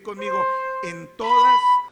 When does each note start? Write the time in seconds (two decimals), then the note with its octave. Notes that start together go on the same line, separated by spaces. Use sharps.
0.18 C5
1.23 B5